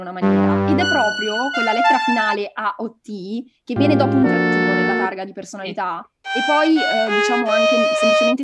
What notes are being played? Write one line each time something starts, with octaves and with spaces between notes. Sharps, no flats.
G2
F#6
F5
A5
A2 G#3 C#4 F4 G4
F3 A#3 D4 F#4 A4
G5
F#5
G#4
D#5
D#5